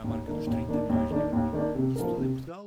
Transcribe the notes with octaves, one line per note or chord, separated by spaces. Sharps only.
D#2
D#3 A#3 D4
D#2
D#3 A#3 D4
D#2
D#3 A#3 D4
D#2
D#3 A#3 D4
C3
F3 A#3 D#4 A#4
C3